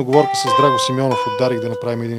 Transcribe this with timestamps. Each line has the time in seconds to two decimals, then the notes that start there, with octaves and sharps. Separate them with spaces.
0.13 G4
0.47 C5
1.11 B4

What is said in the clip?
оговорка с Драго Симеонов от Дарик да направим един